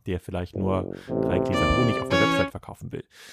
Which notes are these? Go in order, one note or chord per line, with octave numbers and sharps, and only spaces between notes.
F#1
A1 C3
D#2 D5
E3 C#4 C#5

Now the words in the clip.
der vielleicht nur drei Gläser Honig auf einer Website verkaufen will.